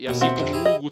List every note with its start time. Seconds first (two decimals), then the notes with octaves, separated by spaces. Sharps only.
0.07 D#2 B2 C#6
0.21 C4 E5 F#5
0.36 F2 C3
0.53 E4 G4 G#4
0.65 D#5